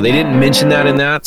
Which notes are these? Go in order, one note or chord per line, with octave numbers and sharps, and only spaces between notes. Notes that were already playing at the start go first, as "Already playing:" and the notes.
Already playing: G#2 D#3
A3 B3
G2 A#3 C4
C4 D4
F3 C4 D4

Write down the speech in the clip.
They didn't mention that in that.